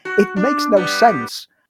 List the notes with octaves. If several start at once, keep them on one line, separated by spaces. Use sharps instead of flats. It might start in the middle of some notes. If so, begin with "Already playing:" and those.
F#4
D4
G3 B3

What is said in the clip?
it makes no sense.